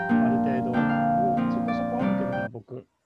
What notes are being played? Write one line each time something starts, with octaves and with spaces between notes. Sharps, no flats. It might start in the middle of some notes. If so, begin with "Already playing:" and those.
Already playing: G2 F3 G5 A#5
A#2 A#3 D4
F2 D3 A#3 D4 G5
F5
A#2 F3 C4
D5
F2 C3 G3 D5
G5